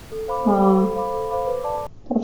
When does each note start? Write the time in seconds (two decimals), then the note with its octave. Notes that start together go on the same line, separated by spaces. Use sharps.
0.12 A4
0.28 C5 F5 B5 D6
0.45 A4
0.62 C5 F5 B5 D6
0.80 A4
0.96 C5 F5 B5 D6
1.13 A4
1.30 C5 F5 B5 D6
1.46 B4
1.64 D5 A5 D6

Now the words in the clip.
А, так